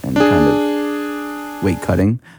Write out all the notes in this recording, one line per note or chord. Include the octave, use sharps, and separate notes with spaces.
D4 G#4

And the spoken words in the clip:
and kind of weight cutting.